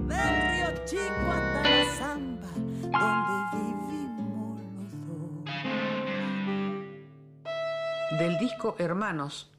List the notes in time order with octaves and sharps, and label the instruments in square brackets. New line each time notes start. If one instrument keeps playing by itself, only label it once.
[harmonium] G#2 D3 E5 [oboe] A#4
[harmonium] E3
[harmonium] G3 G#3 A#4 [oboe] F#4
[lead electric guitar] D4 B4
[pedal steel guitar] G#5 C6 F6
[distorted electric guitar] G#4 F5
[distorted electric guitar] G#3 A3 [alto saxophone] C4
[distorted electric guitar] G2
[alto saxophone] G4
[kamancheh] E5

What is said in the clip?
del río Chico hasta la zamba, donde vivimos Del disco Hermanos